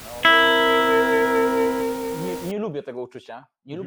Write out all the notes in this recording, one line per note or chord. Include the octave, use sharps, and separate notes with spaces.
C4 E4 A#4